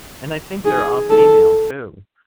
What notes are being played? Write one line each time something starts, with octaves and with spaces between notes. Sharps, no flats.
G#4
A4